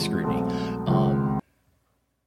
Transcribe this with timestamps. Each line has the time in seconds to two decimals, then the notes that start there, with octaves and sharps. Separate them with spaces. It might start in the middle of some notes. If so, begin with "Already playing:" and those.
Already playing: E2 C3 F3 G#3
0.24 C2 B2 F#3 A3 C4
0.87 C#2 C3 D#3 G#3 C4